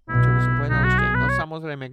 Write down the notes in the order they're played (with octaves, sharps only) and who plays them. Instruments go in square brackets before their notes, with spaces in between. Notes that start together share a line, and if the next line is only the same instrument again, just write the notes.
[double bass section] B1 B2 [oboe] E4
[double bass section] B1 B2 [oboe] D#4
[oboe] F#4
G#4
B4
C#5